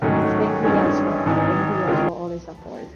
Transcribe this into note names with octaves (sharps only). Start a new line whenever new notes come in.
G#2 D#3 F#3 A3 C#4
G#1 G2 E3 G#3 C#4
G#1 G#2 E3
D#3 G#3 C#4 F4